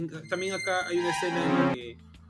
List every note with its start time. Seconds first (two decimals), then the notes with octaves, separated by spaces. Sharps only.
0.22 C7
0.94 G5 G#5 A#5 B5
1.29 C#3 F3 C4 C#4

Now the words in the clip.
también acá hay una escena en la que